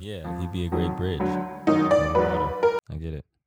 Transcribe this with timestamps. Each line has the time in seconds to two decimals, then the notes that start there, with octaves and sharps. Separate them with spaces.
0.24 F2 F3
0.72 F2 D#3 F#3
1.19 D2 D3 F#3
1.67 F#2 D#3 F#3 D#4
1.91 D5
2.15 G#2 F#3 B4
2.63 A#4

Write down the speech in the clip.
Yeah, he'd be a great bridge over water. I get it.